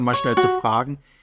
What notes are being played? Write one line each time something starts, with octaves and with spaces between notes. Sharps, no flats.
C#5
F#4